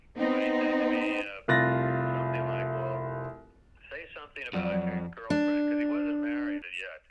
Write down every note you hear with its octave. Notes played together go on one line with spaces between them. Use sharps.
B3 C4 D#4
F1 C2 F4 F#6 A6 A#6
F2 F#3 D5
F#3
D4